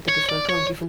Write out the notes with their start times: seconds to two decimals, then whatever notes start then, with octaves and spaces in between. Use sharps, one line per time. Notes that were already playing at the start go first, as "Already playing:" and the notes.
0.08 C#5
0.29 D5
0.49 C#5